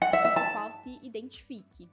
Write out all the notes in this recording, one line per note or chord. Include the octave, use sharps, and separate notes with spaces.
F#5
E5
E5
A5